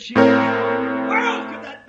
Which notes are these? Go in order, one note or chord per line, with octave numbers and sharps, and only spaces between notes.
A2 C4 A#4 C#5